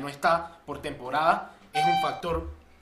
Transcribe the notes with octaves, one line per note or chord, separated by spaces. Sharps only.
G5